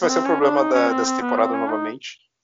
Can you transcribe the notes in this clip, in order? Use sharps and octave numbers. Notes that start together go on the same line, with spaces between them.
B3
C4
C#4
D4
D#4
C#4
C4
C4
B3
C4
C#4
D#4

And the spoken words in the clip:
vai ser o problema da- dessa temporada novamente.